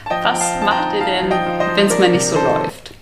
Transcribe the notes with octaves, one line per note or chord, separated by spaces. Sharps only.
A5
F3 D#5 G5
F3 G5
F5 A5
C4
A5
G5 A#5
D#4
F3 F5 A5
F3
D#5 G5
F3
C5 D#5
F3
D4 A#4 D5
C3
D#3 A4 C5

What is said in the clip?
Was macht ihr denn, wenn es mal nicht so läuft?